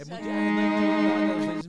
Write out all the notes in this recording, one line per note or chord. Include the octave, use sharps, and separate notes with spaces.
G#3 D#4